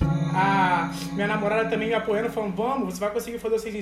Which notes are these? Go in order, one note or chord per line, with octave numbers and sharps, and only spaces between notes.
D3 E3 F3 C#4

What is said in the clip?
a minha namorada também me apoiando, falando, vamos, você vai conseguir fazer o 6 em